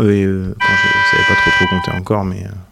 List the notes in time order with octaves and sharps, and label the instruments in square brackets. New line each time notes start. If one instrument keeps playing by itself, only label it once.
[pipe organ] G5 B5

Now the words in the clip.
Et, euh, quand je savais pas trop trop compter encore, mais